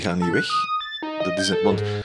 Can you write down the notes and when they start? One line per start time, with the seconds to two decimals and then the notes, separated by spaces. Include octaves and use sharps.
0.22 A4
0.33 F#6
0.50 D#6
0.81 A6
1.03 D#4
1.20 D#5
1.39 G6
1.53 A4
1.72 G#2